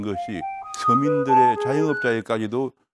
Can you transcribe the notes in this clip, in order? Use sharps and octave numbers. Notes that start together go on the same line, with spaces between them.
F5
G5
D#6
B4
A5
G#4
F#6